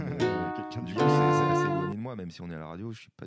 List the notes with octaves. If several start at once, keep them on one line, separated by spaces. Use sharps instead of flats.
D#4 F#4
D3 B3 F4